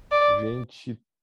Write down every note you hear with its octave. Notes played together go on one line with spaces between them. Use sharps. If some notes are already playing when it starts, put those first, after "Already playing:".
D5